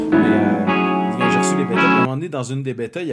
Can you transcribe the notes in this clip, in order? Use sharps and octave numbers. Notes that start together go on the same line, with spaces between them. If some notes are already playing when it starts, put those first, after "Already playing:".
Already playing: A3 D#4
G#2 F#3 B3 E4
F#3 C#4 G#4 C#5
F#3 C#4 G#4 C#5
F#3 A3 C#4 E4